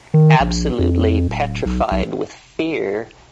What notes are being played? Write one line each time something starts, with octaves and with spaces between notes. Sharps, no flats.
D#3
A#1
F2
D1
B1
B1